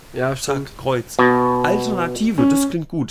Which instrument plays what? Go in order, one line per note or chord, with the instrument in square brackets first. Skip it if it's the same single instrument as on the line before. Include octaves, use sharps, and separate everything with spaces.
[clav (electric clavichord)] B2
[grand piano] C#4